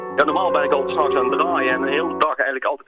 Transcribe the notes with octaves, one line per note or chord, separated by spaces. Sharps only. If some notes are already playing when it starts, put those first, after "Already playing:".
Already playing: F#3 A4 B4
F#2
F#2 C5
F#3 B4
F#3 A4
F#2 G4
F#2 F#4
F#2 E4
F#2 F#4
F#3 A4
F#3 B4